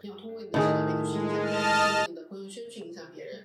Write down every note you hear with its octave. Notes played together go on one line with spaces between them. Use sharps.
A2 D#3 G#4
G#3
D#5 A5 F6